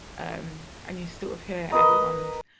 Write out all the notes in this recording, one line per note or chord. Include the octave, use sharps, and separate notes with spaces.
A#4 B4 D#5 A#5